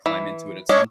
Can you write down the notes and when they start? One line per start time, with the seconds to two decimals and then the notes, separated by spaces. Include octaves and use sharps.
0.06 E3
0.69 G#3 C#4 D4 C#5